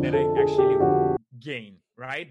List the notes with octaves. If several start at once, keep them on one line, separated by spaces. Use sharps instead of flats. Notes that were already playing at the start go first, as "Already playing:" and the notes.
Already playing: F2 D3
A4
G#4
G4
F2 D3 F#4